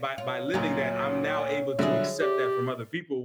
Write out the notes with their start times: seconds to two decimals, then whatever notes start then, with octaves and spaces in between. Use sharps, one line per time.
0.18 F4 C#5
0.54 D2 A#2 F#3 D#4
1.79 D3 F#3 G3 E4 G#4
2.21 G4 D5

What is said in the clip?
by by living that, I'm now able to accept that from other people